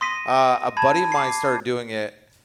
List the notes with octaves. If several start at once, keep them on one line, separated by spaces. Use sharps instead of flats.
C6 D#6 A#6 B6 D#7
A5 B5 G#6 D#7
D6 C7